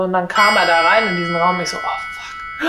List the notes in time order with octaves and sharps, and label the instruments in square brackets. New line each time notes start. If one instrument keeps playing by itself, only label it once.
[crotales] E6 F#6 B6 C#7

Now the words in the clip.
Und dann kam er da rein in diesen Raum. Ich so, oh